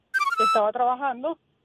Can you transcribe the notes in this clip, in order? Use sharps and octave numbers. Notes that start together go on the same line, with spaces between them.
G6
D6
C#6
F6
E6